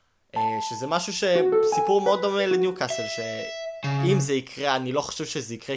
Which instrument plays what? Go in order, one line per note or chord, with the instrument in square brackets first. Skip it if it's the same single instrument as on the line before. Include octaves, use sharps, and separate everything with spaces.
[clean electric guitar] A5
F#4
A4
G#5
B4
F#4
[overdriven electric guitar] E5
C#3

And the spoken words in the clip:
אה, שזה משהו שסיפור מאוד דומה לניוקאסל, שאם זה יקרה, אני לא חושב שזה יקרה